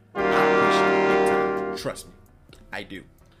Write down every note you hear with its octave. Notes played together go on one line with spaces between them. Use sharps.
F#2 D#3 G3 A#3 F4 G4